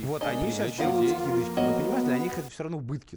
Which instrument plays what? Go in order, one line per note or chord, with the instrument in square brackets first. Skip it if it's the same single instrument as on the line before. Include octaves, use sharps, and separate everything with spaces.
[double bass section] D3 G#3 A#3 [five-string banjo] C#4 D4 D#5
[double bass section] F2 A#3 [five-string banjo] B3 F5 F#5 [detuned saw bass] F4
[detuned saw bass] B3 [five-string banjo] F#4 C#5 D#5